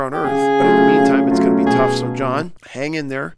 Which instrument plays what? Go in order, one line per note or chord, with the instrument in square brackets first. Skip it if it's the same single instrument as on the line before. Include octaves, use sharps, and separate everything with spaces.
[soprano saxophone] G4
[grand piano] C#3 [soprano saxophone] G#4
[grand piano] F#3 A3 C#4 F4
C#3
F#3 A3 C#4 F4
[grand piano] B2 [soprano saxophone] G#4